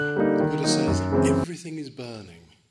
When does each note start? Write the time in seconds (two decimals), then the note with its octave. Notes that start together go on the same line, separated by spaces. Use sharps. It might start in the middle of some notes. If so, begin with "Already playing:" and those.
Already playing: D3 F#6
0.16 G3 A#3 D#4
0.40 D#3
0.64 F#3 A#3 D#4
0.87 F#2
1.11 C#3 E3 G#3 C4